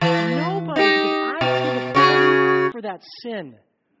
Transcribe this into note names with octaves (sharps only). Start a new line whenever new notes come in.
E3
D#4 G4
B2
C#3 F#4 G#4